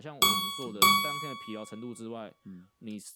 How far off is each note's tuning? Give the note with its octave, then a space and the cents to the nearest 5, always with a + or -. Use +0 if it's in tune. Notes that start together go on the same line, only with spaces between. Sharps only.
C#6 +15
C#6 +25